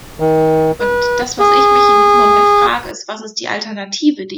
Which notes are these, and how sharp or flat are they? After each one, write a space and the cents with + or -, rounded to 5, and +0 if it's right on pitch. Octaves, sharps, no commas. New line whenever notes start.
D#3 +30
B4 -30
G#4 -20